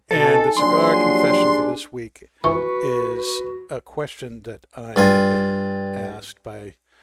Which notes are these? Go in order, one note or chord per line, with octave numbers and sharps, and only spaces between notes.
B2 D#4 A4 G#5
A#2 F3 F#3 C4 D4 G#4 C6
G4 G5 G#5
G#2 C4 D5
E3 F#4 B4 C#6
G2 F4 G#5